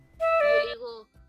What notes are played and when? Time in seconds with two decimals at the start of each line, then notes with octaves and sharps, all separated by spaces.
0.20 E5
0.41 D5